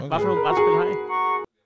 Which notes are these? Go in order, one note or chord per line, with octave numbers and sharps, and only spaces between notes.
G#4 B4
A#4
F#4 F#5 A#5 C#6
G#4
B4
F#5 A#5 C#6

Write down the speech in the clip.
Ah, Hvad okay. for nogle brætspil har I?